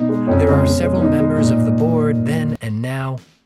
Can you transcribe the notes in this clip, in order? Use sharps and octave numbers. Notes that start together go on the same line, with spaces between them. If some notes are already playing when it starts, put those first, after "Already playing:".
Already playing: B2 D#4
G#3
F2 C#4
C#3 G#3
B2
G#3
C#4
B2 D#4
G#3
A#2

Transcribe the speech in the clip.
there are several members of the board then and now